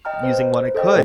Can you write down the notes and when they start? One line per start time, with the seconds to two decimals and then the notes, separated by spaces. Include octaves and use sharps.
0.05 D#5 G5 A#5 F6
0.23 B4 C5
0.75 A4 C5 D#5 G5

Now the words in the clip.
using what I could.